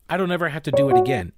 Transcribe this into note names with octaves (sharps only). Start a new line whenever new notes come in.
C#5
F#4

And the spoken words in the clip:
I don't ever have to do it again.